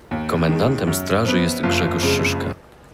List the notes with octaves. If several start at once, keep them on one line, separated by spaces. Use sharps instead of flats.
D#2
D#3 G#3
F#2
F3 B3
F#1 F4
F2 C#3 G#3